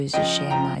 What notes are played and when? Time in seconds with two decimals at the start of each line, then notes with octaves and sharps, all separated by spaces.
0.13 C#3 F3 D#5 G5
0.50 C#3 F3 G5 A#5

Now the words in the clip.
is just share my